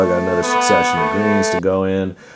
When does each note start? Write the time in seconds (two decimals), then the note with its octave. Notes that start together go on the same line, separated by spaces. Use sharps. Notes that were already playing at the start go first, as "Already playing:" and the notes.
Already playing: A3
0.42 B3
0.96 A3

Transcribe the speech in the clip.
I got another succession of greens to go in.